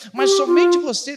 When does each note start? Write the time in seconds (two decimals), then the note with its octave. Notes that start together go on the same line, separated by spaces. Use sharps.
0.18 G4
0.47 F4